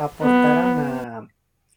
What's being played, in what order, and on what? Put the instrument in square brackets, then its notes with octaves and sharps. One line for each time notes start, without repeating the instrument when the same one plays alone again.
[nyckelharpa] B3